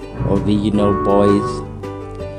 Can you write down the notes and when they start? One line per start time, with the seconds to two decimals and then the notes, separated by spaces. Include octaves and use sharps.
0.12 A#1 C#3
0.76 D2 F#4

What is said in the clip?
Original Boys.